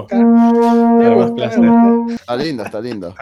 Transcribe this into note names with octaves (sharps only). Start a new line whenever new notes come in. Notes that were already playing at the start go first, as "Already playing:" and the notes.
A#3
A#3